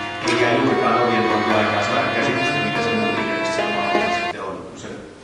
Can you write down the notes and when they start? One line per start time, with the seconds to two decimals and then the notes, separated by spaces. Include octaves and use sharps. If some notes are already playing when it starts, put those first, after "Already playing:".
Already playing: G#2 F4
0.25 A2 E4
0.46 A#2
0.67 A2 F#4
1.09 A2
1.24 A2
1.30 G#2
1.50 G#2 F4
1.92 C3
2.22 C#3
2.34 C3 F4
2.47 D3
2.75 A#3 F4
3.17 A3 E4
3.58 G#3 F4
3.95 G#3
4.01 A3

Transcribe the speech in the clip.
ei jää juurikaan orientointiaikaa saada käsitystä, mitä se muu liikenne siellä Malmilla sitten on sen